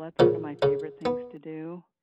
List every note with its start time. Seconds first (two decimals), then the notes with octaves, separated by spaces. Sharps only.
0.19 A#2 C#3 F3 C#4
0.62 C#3 C#4
1.05 B3